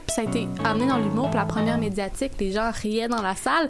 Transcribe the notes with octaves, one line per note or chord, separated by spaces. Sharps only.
E5
B2 F#3 C#4
G#2 D#3 A3 C#4 C#5
C#5
B4
G#2 D#3 A3 C#4 C#5
G#2 E3 A3 E5
G#2 E3 A3 D#5
D#5